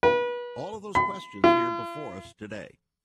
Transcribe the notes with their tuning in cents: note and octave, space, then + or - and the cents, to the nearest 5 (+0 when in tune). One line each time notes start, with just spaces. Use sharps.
B4 -30
B5 +40
F4 -45